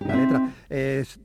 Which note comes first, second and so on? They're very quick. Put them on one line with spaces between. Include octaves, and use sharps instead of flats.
G4 D#4 E5 C4